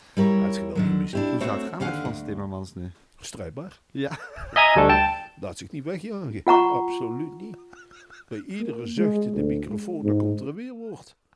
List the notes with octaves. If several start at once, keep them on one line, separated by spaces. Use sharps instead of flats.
G3 E4 A#4 C#5
D3 D#3 F#3
D4 E4 G4
A3 C4 F#4 C#5 E5
D#2 D3 F5 F#5 G#5
D2
D#5 E5 G#5 A#5 D#6 G#6
D2 G3 A3 D4 A4
G5 A5
F4 F#5 A#5 C#6
A#3
G#3
D2
G#3
G#2